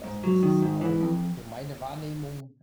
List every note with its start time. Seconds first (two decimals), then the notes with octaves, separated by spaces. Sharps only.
0.04 G#2
0.24 F#3
0.43 D#3
0.62 G#2
0.81 E3
1.01 F2